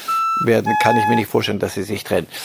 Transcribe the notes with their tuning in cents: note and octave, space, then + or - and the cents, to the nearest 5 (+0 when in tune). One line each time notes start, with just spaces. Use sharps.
E6 +15
G#5 +35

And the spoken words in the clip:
werden, kann ich mir nicht vorstellen, dass sie sich trennen.